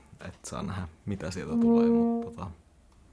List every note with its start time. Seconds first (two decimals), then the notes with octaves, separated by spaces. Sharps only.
1.52 A#3